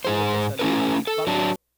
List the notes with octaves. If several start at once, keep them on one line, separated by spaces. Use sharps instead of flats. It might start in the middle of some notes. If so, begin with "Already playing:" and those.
G#2 G#4 C5
A3 C#4 E4 A4 B4
A4
F#3 D4